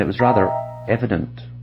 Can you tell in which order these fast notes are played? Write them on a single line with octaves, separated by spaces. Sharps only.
A#5 D#5 G5 E5